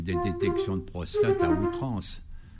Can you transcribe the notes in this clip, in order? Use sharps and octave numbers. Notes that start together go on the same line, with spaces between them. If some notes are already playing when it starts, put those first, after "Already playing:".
F4
G4
F4
G4
G#4
G4
F4
D#4
F4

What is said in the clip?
des détections de prostate à outrance.